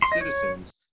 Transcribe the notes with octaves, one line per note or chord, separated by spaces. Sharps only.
C6
D#5
C#5